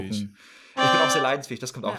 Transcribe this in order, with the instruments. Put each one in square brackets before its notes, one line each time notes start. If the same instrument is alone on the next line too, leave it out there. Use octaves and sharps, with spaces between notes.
[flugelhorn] C4 [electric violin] D5 G5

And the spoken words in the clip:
gucken. Ich bin auch sehr leidensfähig, das kommt auch Ja.